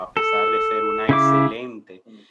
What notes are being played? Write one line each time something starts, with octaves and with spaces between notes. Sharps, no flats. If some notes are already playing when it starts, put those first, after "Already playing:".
A4
C#3 E4 D6